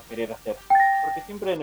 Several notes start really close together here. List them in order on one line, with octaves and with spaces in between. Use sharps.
G5 A6 A#6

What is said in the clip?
querer hacer. Porque siempre en